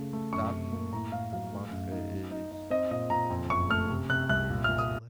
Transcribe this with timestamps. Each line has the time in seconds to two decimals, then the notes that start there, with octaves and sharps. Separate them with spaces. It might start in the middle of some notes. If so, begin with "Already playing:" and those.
Already playing: C#3 A3
0.13 A3
0.33 F#2 C#6
0.53 F#2
0.72 A#3
0.93 A2 A#5
1.12 A2 F5
1.32 F#3 F5
1.52 A3
1.71 F#2
1.92 D#4
2.12 D#4
2.31 D#4
2.51 D#4
2.70 C4 D#5
2.91 A#2 D#5
3.10 A#2 A#5
3.30 F2
3.50 F#1 C#6
3.70 A3 F6
3.89 C3
4.09 C3 F#6
4.29 C2 F#6
4.50 A#2
4.64 A#2 F6
4.78 D#6